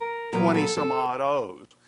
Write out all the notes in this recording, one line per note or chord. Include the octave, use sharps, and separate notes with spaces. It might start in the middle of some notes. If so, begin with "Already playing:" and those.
Already playing: A#4
A#2 F#3 B3 A#4
A4
A4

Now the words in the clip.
20 some odd O's